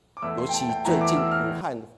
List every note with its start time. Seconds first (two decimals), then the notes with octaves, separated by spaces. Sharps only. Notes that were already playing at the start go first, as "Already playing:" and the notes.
0.17 D6
0.22 E2 E3 A3 E4 E6
0.38 C6
0.49 G5
0.54 A5
0.69 G5
0.85 E2 E3 A3 E4 A#5
1.01 D6
1.17 E6
1.31 F6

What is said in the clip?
尤其最近武汉